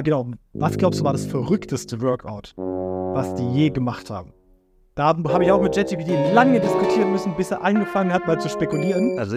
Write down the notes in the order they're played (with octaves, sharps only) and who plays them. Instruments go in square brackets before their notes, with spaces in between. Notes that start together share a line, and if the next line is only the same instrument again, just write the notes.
[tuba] G#1
[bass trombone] F#2
[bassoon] C2
[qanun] C#3 A#5
E3 E4 A#4
G3 A3 D#4 F#4
F#4 A4 D5 E5
[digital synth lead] F4
[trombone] G#3
[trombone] F#3 [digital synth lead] D7